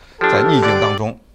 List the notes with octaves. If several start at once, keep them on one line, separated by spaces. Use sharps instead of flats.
F3 D4 G4 A4
D3 D5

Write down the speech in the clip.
在逆境当中